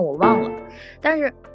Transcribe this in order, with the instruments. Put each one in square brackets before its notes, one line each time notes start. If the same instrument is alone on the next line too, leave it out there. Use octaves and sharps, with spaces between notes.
[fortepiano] A#2 A4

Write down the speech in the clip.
我忘了。但是